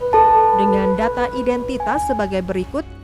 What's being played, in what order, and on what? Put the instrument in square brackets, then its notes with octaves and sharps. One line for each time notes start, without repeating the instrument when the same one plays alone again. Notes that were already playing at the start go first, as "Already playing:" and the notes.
Already playing: [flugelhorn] B4
[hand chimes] A4 A5
G#5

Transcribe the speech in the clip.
Dengan data identitas sebagai berikut,